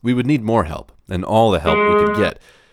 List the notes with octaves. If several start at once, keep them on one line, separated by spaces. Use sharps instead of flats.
G#3